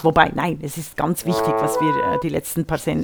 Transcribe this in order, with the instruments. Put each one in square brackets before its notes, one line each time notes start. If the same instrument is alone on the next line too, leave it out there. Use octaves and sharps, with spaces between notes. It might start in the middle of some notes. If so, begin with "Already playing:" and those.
[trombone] A2
B4